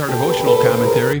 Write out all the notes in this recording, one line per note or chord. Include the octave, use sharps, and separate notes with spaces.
E2 G4 A4
A4 B4
C#3
A4 B4
E2 A#4 C5
G#4 A#4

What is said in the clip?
our devotional commentary